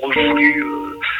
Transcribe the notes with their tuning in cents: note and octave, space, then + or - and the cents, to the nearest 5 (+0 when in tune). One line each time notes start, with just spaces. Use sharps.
D4 +0 A#4 +0